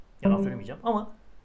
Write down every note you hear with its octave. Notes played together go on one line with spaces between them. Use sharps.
G3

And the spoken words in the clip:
Yalan söylemeyeceğim. Ama